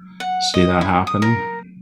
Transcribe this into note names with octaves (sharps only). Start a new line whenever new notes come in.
F#5
D#5
E4
D#6
A#4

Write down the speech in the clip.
see that happening.